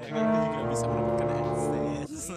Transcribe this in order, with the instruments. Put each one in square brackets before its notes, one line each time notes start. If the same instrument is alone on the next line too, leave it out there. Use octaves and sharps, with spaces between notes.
[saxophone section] D#3 [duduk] A3
[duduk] A#2
[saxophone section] D2